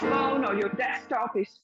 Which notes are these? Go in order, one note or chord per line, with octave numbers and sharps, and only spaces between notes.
F2 G#2 D3 A#3 C4